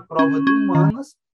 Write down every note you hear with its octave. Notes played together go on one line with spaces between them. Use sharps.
C#4
C#4
D#3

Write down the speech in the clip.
prova de humanas